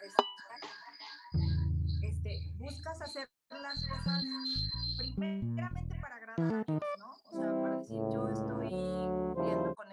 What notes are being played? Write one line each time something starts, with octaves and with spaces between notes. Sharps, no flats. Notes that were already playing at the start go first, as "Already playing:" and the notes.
B5
E2 G#2 C#3 E3
E1
F3
C4
G#1
A#1
G3
A#2
E1
E3
A3
D#3
D5
E3 G3 C4 E4
C#2 A2
D2 F#3
D#2 C#3 F3 G3 E4 C5